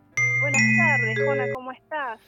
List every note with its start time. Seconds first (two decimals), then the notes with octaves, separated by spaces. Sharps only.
0.17 B2 C7
0.54 A3 B6 D#7
1.16 G#4 C#5